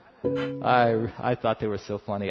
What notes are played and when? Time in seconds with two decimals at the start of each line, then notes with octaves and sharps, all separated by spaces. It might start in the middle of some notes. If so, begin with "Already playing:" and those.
0.24 C#3 B4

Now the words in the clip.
I, I thought they were so funny.